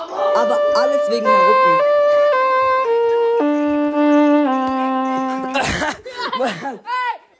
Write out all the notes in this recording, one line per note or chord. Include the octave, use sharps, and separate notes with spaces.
D5
C5
D5
C5
A#4
D4
D4
C4